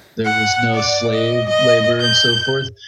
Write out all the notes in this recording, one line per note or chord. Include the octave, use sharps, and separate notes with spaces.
F#5
D5
D#5
D#5
G6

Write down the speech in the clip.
there was no slave labor and so forth.